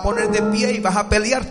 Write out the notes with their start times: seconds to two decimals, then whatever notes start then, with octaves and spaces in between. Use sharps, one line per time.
0.11 A#4
0.20 G#4
0.29 G#3
0.38 A4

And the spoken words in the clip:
poner de pie y vas a pelear